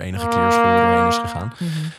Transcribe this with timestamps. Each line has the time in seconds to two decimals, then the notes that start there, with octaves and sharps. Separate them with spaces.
0.14 A#3